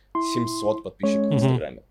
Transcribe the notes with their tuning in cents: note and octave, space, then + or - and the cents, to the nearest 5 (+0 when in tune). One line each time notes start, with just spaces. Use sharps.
E4 +0 C6 +0
G#3 +30 C#4 +0 C#5 +0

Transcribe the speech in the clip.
700 подписчиков в. Инстаграме.